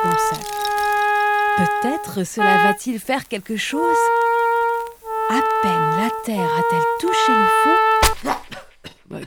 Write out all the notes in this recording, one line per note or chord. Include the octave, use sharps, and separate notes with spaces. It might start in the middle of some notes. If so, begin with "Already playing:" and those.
Already playing: A4
G#4
G#4
A#4
A4
A#4
A4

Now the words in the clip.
dans le sac. Peut-être cela va-t-il faire quelque chose? À peine la terre a-t-elle touché le fond bah,